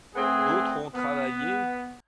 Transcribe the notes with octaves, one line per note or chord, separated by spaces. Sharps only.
A3 B3 C4 G#4
B3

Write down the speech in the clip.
d'autres ont travaillé